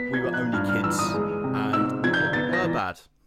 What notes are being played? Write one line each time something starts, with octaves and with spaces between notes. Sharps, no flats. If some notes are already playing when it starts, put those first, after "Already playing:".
Already playing: B3 B6
G#6
F3
F#6
G2 F6
F6
E3 E6
D#6
G#3
C3
G#2 E6
F3 G#6
G6
B3 A6
A#6
E3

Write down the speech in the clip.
We were only kids, and we probably were bad.